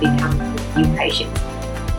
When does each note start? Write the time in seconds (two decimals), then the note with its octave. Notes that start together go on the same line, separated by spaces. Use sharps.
0.04 C#3 A#3
0.40 A#3
0.76 D#3 A#3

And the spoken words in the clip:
become a new patient.